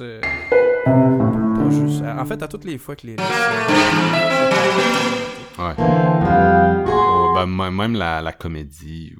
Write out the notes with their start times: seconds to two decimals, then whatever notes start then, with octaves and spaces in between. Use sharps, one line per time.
0.23 C7
0.52 B4
0.86 C3
1.20 A2
1.60 D3
3.18 F#3
3.30 A#3
3.51 A3
3.68 G2
3.92 E2
4.13 E5
4.30 C4
4.51 F#3
4.78 A#3
4.95 A#3
5.78 D3 E3 A#3 C5 G5 A5
6.21 F2 G3 B3 F5 G5
6.86 F#4 G#4 G#5 C6